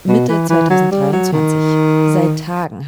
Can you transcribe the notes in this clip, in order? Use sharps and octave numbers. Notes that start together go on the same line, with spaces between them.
B2
E3
E3
F#3
G3
F#3
D#3